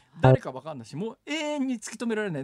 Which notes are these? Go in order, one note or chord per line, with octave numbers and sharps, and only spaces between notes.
C3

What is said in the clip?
誰か分かんないしもう永遠に突き止められない。